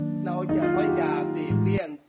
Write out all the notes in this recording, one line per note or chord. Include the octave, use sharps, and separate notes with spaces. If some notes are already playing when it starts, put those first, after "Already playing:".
Already playing: D#3 F#3 A#3 D4
D#4
F4
F#4
G4
A2 E3 G#3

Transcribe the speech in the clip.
เราจะพยายามหลีกเลี่ยง